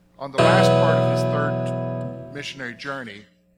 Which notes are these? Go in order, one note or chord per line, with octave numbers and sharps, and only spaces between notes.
E2 B2 F#3